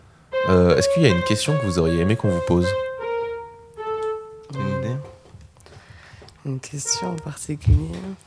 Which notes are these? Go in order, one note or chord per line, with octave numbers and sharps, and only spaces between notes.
C5
C#5
C5
C#5
C#5
C5
C5
A#4
A4
C5
A#4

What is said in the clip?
Euh, Est-ce qu'il y a une question que vous auriez aimé qu'on vous pose? Une idée? Une question en particulier